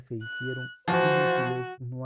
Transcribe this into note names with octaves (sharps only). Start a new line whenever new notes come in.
F#6
E3 F3 F#4 C5